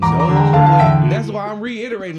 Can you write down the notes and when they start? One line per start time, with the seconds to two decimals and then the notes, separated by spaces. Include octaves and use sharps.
0.02 E2 A#5 D6
0.19 A#5 D6
0.28 D3
0.36 G5 A#5
0.53 D3 F5 A5
0.66 F5 A5
0.79 E2 E5 G5